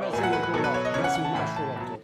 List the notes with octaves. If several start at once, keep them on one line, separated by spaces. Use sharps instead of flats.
A2 F#3 G#5
F#5
B4
B4
B2 F#3 A4
B4
C#5
D#5
C#3 E3 C#5
F#5
F#5
A5
A2 E3 B5
A5
B2 F#3